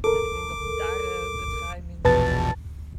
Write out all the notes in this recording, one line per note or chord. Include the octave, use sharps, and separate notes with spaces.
A4 A#4 D6
A#1 E2 B2 B4 A5 A6